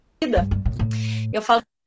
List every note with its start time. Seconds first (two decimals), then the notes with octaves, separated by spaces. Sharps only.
0.37 G2
0.51 G2
0.65 A2
0.79 A2